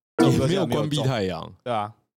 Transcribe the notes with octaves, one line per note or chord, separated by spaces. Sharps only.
B3 E4 A#4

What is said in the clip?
也没有关闭太阳？对啊，